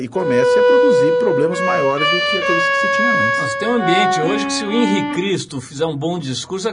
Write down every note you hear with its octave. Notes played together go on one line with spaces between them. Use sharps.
B4
C#5
D5
C#5
F#4
C#4
D4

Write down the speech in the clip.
E comece a produzir problemas maiores do que aqueles que se tinha antes. Nós tem um ambiente hoje que se o Henrique Cristo fizer um bom discurso, é